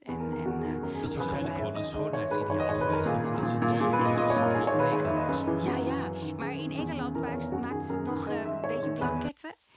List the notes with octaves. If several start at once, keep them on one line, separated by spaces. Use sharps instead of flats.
E2 B4
A#4
D#3
A#4
E2 F#4
G#4
D#3
A#4
F#2 A#4
G#4
D#3
A#4
F#2 B4
C#5
D#3
C#5
G#2 E5
D#3 D#5
G#2 D#5
D#3 C#5
G#2 B4
B4
D#3 C#5
D#5
G#2 C#5
B4
D#3
A#4
A#2 G#4
A#2
A#2
A#2
A#2 G#4
B4
A#2
D#5
A#2 D#5
C#5
A#2
A#4
G#2 G#4
C#5
D#3
B4
G#2 C#5
E5
D#3
D#5
F#2 B4
E3 G#4
F#2 F#4
E3
F#2
D#3
F#2 G#4
D#3
E2
C#3
E3 A#4
C#5
E2
F#2 F#4
D#3 G#4
F#2 A#4
D#3 B4
G#2 D#5
D#3 E5
G#2 C#5
D#3
E2 B4